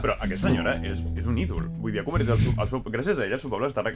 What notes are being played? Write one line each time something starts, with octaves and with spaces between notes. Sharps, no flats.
G3
E2
E3
A2